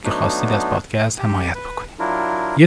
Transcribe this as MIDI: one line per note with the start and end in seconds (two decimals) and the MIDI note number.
0.04 0.77 54
0.04 0.77 57
0.04 0.77 59
0.04 0.77 62
0.04 0.77 63
1.19 1.48 67
1.55 1.84 71
1.99 2.56 54
1.99 2.56 62
1.99 2.56 64
1.99 2.56 65
1.99 2.56 70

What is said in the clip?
که خواستید از پادکست حمایت بکنید. یه